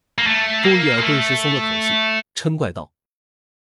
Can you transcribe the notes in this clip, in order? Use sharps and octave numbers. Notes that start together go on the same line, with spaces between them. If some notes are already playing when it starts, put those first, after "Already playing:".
A#3
A3
A#3
G#3
A3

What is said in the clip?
杜玉儿顿时松了口气，嗔怪道